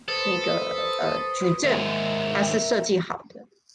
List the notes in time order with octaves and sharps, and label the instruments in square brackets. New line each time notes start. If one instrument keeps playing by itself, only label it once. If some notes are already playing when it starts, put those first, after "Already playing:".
[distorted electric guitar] A4 [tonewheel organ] B4 C5 D#6
[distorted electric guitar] D#2 G#2 [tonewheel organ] A#4 E5